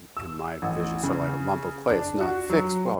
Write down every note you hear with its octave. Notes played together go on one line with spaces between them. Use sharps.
E6
A1
C#3
D4
F#4
F#3